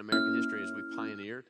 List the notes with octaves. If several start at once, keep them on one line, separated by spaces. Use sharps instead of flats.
A#3 C#4 E4 F6